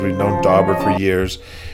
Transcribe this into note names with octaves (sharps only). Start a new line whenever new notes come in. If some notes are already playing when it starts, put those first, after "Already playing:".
Already playing: C#3 C5
F3
F3 C#5
D#5
C#3 A5